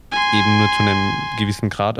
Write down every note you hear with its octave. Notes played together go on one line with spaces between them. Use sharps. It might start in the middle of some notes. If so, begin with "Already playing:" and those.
G#5 C6